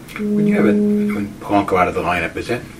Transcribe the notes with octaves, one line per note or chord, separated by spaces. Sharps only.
G#3